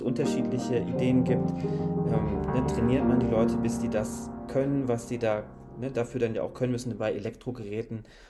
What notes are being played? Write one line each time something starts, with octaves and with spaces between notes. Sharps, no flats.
A#2
G3 A#3 D#4
A#2
G3 A#3 D#4
F2
D3 G3 C4
F2
D3 G3 C4
F2
D#3 G#3
F2
D#3 G#3
D2
D3 G3
D2
D3 G3
C2
A#2 F3 A#3
C2
A#2 F3 A#3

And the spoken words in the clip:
unterschiedliche Ideen gibt. Ähm, ne, trainiert man die Leute, bis die das können, was die da ne, dafür dann ja auch können müssen bei Elektrogeräten